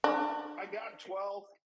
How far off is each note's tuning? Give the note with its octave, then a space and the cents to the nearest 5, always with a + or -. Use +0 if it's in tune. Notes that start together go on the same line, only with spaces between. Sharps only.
D4 +35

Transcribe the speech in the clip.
I got 12,